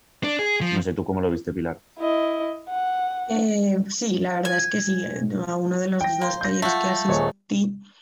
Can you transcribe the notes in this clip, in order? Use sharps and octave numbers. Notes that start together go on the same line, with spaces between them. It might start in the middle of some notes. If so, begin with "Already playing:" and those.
D4
G#4
F3
E4 D#5
F#5
G#5
G5 A#6
A#3 C5
G6 A#6
A3 F4 F#5
D#1 G#3 C#5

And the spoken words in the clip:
No sé tú cómo lo viste, Pilar. Eh, sí, la verdad es que sí. A uno de los dos talleres que asistí,